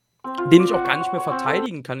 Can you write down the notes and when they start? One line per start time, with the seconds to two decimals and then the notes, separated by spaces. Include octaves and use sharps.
0.24 C4
0.38 F4
0.59 D5
0.73 F#5
0.84 C#5
1.01 F#4
1.18 C#5
1.31 C4
1.46 A4